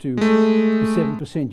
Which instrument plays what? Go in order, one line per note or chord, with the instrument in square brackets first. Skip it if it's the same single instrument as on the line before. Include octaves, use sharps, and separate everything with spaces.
[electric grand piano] G#3 A3